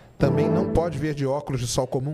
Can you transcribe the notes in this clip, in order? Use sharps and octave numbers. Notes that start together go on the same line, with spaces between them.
G2 E3 A3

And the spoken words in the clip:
também não pode ver de óculos de sol comum.